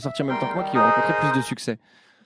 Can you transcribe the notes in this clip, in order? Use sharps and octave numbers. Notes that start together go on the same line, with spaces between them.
E5
E2 G3 A#4 G5 C6
D#3 G3
D#4 G#4 A#4 C5 D#5 D#6